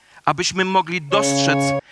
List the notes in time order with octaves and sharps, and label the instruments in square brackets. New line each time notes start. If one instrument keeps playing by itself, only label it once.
[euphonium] C#3 [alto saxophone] C#5